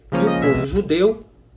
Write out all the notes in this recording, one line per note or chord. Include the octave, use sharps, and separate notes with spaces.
C#3 F3 A#3 C#4
D#5
B2 G#3 E5